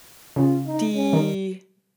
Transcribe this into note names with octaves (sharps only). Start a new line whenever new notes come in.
C#3 F4
D#4
C#4
D#3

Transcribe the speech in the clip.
die,